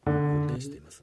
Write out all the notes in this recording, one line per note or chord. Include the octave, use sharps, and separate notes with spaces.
D3